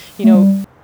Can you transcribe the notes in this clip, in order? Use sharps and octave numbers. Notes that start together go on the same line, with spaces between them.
A3
G3